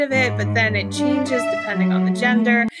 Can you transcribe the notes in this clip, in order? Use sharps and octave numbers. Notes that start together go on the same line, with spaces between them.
G#2
G2
D4
E5
F#3
A3